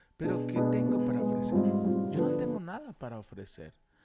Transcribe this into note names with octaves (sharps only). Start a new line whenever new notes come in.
B2 B3 D4 G#4
B2 B3 D4 G#4
B2 G#3 B3
B2 G#3 B3
G#2 G3 C4 F4
G#2 G3 C4 F4
D3 F3 B3 D4